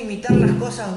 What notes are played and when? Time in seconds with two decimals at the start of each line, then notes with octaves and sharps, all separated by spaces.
0.29 D2 C3 F3 G#3